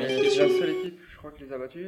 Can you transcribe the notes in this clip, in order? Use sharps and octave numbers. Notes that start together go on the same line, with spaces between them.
G4
G#4
G4
F#4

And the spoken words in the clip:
qualification. la seule équipe, je crois, qui les a battus.